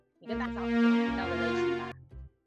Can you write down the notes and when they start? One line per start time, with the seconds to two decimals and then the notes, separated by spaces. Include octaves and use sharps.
0.25 A#3
0.55 A#3
0.86 C#4
1.16 F4
1.46 F#4